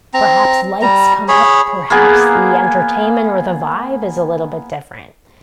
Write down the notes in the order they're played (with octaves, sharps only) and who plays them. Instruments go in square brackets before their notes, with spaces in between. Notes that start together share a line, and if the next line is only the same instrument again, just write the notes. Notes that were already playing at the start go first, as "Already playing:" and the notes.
[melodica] C4 A#5
G3 A#5
G#4 C#5 B5
[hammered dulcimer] A#3 B3 G#4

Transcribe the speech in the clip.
Perhaps lights come up, perhaps the entertainment or the vibe is a little bit different